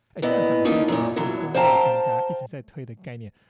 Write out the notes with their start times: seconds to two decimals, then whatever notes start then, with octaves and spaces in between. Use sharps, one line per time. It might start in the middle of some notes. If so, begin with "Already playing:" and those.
0.22 A#2 B3 E4 D#5
0.65 A3 A#3 C#4 D#4 F4
0.88 F#2 A#2
1.16 B2 E3 F#3
1.55 C5 F5 G5 A5 A#5